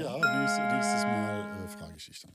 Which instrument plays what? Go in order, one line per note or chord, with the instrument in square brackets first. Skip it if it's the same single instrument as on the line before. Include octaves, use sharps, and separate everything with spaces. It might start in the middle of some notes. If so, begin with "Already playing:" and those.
[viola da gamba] G#3 [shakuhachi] F5 [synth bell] F6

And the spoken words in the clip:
Ja, nächst, nächstes Mal äh, frage ich dich dann.